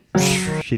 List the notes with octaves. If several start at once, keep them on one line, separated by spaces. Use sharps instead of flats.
C#3 F#3
D#3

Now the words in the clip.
she